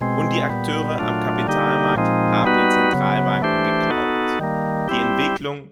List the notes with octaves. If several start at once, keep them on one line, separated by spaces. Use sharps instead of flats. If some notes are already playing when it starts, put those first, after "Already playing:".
B2 G#3 C4
A#2 G3 B3
A#2 F#3 A3 D4 F4
D3 G3 A#3 D#4 G4
A#2 F3 G#3 C4 D#4
G3 B3 D#4 F#4 B4
C#3 F#3 B3
E3 A3 D4 G4 C5
B3 D#4 F#4 A4
D#3 G3 A#3
G3 C4 E4 G4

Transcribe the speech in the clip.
Und die Akteure am Kapitalmarkt haben den Zentralbanken geglaubt. Die Entwicklung